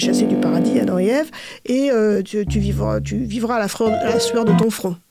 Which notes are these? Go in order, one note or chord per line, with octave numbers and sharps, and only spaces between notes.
G1
C#2
E5 F5
A#4
F3 B3